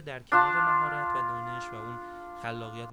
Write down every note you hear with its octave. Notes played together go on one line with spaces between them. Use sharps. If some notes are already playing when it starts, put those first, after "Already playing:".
D4 F4 A5